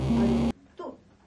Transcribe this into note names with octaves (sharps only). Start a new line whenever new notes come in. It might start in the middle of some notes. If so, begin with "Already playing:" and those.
Already playing: C#2 C3
A#3